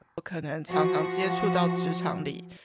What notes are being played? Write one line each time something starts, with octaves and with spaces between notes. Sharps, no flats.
F3 F#4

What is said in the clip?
我可能常常接触到职场里